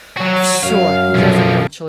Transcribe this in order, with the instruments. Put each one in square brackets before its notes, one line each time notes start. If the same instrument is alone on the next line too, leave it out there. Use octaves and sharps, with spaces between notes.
[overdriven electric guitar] F#3 F#4
[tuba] F#2 [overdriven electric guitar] F5
[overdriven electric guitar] B1 F3